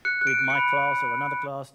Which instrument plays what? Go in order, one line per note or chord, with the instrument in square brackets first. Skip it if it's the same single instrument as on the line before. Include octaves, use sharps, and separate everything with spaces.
[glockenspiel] F#6 C#7
F#6
D7
F#6
C#7
B5